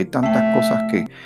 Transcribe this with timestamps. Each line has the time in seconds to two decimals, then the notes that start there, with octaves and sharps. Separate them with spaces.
0.23 A3 E5 G5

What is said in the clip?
hay tantas cosas que,